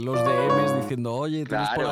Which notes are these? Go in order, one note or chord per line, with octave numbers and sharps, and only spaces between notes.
F3 D5
C#5
B4
G#2 C#5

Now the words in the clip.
los DMs diciendo, oye, tienes por Claro.